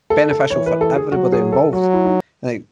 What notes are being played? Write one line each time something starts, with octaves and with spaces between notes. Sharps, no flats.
A4
A4
E3 C#5
B4
A4
G#4
F#3 F#4
G#4
A4
F#3 F#4
E4
D#4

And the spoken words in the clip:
beneficial for everybody involved. Like